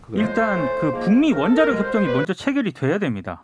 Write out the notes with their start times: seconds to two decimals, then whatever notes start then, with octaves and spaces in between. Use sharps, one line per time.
0.17 A2 F3 G#3 C5
0.55 A2 E3 A3
0.92 G#2 F3 A#3
1.29 C#2 C3 F3 A3 A#4
1.42 A4
1.55 A#4
1.67 C2 B2 G#3
1.79 C5
1.92 C5
2.04 B2 G3 A#3 B4